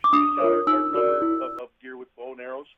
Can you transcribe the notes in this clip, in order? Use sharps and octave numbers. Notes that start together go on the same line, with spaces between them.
D6
D4 D#6
F4 A#4 C#5
D#4 E6
F#4 A#4 D5
E4